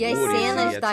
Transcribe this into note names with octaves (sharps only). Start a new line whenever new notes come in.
A#4
G#4
G4
F4